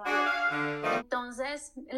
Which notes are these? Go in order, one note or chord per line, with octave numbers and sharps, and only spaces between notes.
D4 F#4 G#4
F5
D3
D#3 F3 G3 A3 D4 D#4